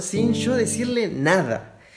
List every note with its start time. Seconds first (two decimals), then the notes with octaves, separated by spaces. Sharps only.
0.15 G2 D3 A3 D4 A4